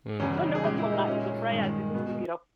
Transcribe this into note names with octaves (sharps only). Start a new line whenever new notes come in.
E2 C#3 G3 C#4
D#4
G#4
A#2 G#3 G4
E4
D#4
A#2 G#3 C#4
G2 D#3 G#3
B2 G#3 B3